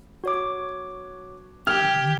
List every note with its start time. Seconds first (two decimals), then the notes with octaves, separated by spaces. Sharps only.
0.24 F#4 C#5 D6
1.67 G4 F6 G#6